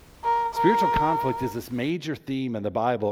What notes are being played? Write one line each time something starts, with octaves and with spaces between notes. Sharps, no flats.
A#4
A#4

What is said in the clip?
Spiritual conflict is this major theme in the Bible.